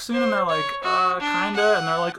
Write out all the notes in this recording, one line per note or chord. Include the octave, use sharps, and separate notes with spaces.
C5
C#5
F#4
D4
F#5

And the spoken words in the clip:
soon? And they're like, "Uh, kinda." And they're like,